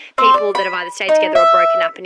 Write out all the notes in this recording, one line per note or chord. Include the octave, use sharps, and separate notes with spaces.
C4
D5
B5
D#4
E5